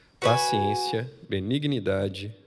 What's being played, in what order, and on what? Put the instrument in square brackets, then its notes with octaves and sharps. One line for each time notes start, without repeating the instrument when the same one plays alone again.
[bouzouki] F#4 B4 G#5